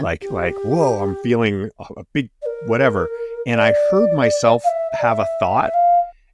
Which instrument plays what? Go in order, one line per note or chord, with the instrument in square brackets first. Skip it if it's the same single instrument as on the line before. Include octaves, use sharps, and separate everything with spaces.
[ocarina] G4
D5
A#4
D5
F5
E5
E5
D5
E5
E5
F5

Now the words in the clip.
like like whoa i'm feeling a big whatever and i heard myself have a thought